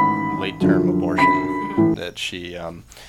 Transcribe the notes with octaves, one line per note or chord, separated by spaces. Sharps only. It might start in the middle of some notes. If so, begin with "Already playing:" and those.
Already playing: A1 G#2 D#3 B5 B6
F#2 D3 F3
B5 B6
A2 E3